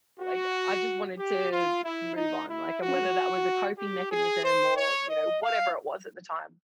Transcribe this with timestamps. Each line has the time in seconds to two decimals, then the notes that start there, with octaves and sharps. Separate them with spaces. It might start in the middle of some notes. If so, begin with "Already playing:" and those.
0.20 F#4
1.18 G4
1.51 F4
1.83 E4
2.16 D#4
2.49 E4
2.82 F#4
3.79 G4
4.12 G#4
4.44 C5
4.77 C#5
5.09 D#5
5.42 F5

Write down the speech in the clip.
like I just wanted to move on, like, and whether hmm. that was a coping mechanism or you know whatever it was at the time.